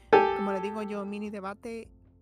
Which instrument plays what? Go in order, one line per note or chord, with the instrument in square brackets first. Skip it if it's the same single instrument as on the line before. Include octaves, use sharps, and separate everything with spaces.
[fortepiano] G4 A4 G5 G#5